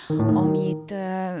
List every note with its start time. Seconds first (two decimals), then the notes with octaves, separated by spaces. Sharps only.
0.10 D#3
0.19 A2
0.29 D#3